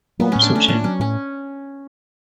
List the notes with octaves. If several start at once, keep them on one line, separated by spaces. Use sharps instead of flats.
F#3 B3
A2 C#4
D4
A3 C#4
A2 D4
F#3 C#4
A2 C#4